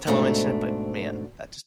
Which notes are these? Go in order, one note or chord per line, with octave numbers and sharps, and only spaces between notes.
G#2 B2 A3 C4 D4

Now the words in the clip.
time I'll mention it, but man, that just